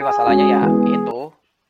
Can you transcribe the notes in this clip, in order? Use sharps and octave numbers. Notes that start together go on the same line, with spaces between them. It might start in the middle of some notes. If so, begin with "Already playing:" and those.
Already playing: G#4
G#3 C#4 F#4
E3 G#3 B3 G#4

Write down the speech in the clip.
masalahnya ya itu